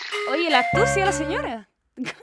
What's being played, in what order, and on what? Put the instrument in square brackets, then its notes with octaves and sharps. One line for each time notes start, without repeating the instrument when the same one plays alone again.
[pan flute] G#4
F5
[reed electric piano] C#2 C#5 G6
[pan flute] D4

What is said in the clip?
oye, la astucia la señora.